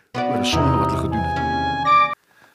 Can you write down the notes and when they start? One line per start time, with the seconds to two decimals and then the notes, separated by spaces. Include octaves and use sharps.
0.15 B3 F#4 D5
0.53 E2 C3 D#4 E4
1.13 G#5
1.36 D#2 C#4
1.85 D5 D6 A#6 D7